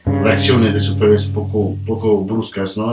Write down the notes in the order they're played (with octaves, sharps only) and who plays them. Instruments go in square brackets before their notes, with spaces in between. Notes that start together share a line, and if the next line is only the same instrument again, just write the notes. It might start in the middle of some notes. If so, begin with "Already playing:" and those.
[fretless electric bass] G2 C#3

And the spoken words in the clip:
reacciones de superhéroes poco, poco bruscas, ¿no?